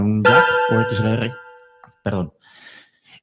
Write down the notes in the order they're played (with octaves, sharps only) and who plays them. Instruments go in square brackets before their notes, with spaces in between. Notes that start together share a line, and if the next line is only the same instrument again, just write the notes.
[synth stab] B4 A5 F6 G6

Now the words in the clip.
un Jack o XLR, perdón.